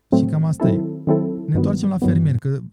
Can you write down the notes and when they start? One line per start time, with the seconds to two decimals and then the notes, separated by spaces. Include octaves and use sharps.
0.12 A2 F#3 A3 C4
0.60 D#3 F#3 C4 E4 A4
1.07 D#3 F#3 C4 E4 A4
1.55 G2 D#3 F#3 B3
2.02 G2 D#3 F#3 B3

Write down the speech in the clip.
Și cam asta e. Ne întoarcem la fermier, că